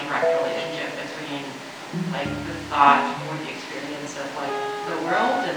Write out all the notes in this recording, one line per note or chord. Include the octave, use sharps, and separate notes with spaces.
B4 E5
E3 F#3 G3
D2 G#2 D4 F6
B3 G#4 C#5 A#5 A6
D3 C5
G#4
F#5